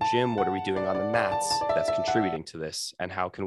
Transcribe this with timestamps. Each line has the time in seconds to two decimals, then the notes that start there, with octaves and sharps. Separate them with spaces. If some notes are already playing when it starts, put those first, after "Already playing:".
0.01 A5
0.38 F#5
0.76 D5
0.95 D5
1.14 D5
1.32 A5
1.51 A5
1.61 D5
1.69 E5
1.88 E5
2.08 F#5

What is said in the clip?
gym what are we doing on the mats that's contributing to this and how can